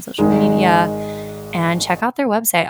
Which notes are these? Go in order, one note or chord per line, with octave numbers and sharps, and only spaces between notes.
G#1 G#2 D#3 G#3 D#4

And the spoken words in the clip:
social media and check out their website.